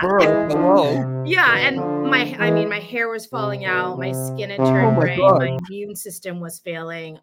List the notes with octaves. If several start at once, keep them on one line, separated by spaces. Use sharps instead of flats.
E3 G#3
D3 F3
C3
B2 D3
D3 F3
E3 G#3
C3
B2 D3
C3
C3
C3